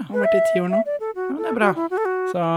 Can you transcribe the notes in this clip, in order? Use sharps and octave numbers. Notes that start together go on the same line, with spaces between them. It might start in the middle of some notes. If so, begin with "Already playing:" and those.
B4
E5
E5
D5
A4
F#4
A4
F#4
E4
F#4
A4
F#4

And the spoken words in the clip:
han har vært det i ti år nå. Ja, men det er bra. Så